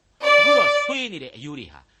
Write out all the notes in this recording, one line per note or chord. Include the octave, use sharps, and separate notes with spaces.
D5